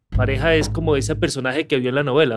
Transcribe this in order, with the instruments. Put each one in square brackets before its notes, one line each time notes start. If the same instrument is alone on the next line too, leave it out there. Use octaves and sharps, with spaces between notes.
[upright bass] A1 G#2